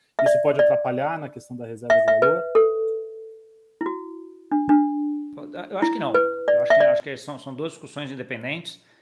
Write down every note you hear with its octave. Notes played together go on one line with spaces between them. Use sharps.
E5
D5
D5
E5
E5
B4
A4
E4
F#4
D4
D4
E4
B4
D5
E5
D5